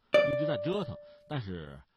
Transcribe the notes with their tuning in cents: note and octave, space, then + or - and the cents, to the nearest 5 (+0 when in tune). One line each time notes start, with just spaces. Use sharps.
D5 +5